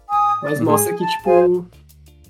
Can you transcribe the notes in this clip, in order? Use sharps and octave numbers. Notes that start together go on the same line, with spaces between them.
G#5 D#6
D5
G#4
A5
G#4 C5 F5 G#5